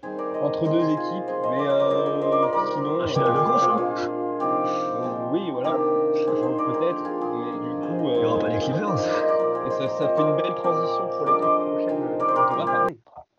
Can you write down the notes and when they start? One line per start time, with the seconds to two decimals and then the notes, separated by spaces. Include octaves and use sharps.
0.03 D#3 G3 C4 D#4 G#4 C5
0.18 A#4 D5
0.34 C5 D#5
0.65 C3 D#3 G#3 C5 D#5
0.81 G#4 C5
0.97 F4 G#4
1.28 C3 F3 A#3 D#4 G#4 C5
1.43 C5 D#5
1.59 A#4 D5
1.69 C5 D#5
1.80 A#4 D5
1.90 D3 G#3 D4 C5 D#5
2.06 A#4 D5
2.21 C5 D#5
2.32 A#4 D5
2.42 A#4 D5
2.53 C3 D#3 G3 A#4 D5
3.15 C3 F3 G#3 G4
3.25 F4 G#4
3.36 G4
3.46 G4
3.62 F4 G#4
3.77 A#2 G#3 D4
4.40 C3 F3 C4 D#4 G4
5.03 F3 G#3 C4
5.64 C3 D#3 A#3 D4 G4 A#4
6.27 D#3 A#3 D#4 G#4 C5
6.42 G#4 C5
6.58 A#4 D5
6.74 G4 A#4
6.90 D3 F3 A#3 D4
7.05 F4 G#4
7.21 F4 G#4
7.52 D3 F3 G#3
7.83 G#4 C5
7.99 C5 D#5
8.14 D#3 G3 C4 D#4 G#4 C5
8.35 F4 G#4
8.46 F4
8.54 G#4
8.61 G4
8.77 D3 F3 C4 D#4
8.87 A#4 D5
8.98 C5 D#5
9.08 A#4 D5
9.18 C5 D#5
9.29 A#4 D5
9.39 A#2 F3 A#3 D#4 A#4 D5
9.55 G#4 C5
9.70 C5 D#5
9.86 A#4 D5
10.02 C3 F3 G#3 C4 C5 D#5
10.17 A#4 D5
10.64 A#2 G#3 C4 A#4 D5
11.26 D3 F3 G#3 D4 A#4 D5
11.42 C5 D#5
11.89 C3 F3 C4 D#4
12.20 A#4 D5
12.28 C5
12.36 G4 A#4
12.51 A#2 G3 C4 G4
12.67 G4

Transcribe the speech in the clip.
entre deux équipes, mais euh, sinon. La finale de euh, conf, hein. voilà. Oh, Oui, voilà, Re- peut-être, mais du Bah, coup, il n'y aura euh, pas les Clippers. et ça, ça fait une belle transition pour l'équipe prochaine dont on va parler.